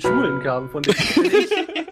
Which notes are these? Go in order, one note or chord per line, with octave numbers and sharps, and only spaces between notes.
B2 F#3 B4 B5 F6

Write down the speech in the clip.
Schulen kamen, von dem ich bin ich.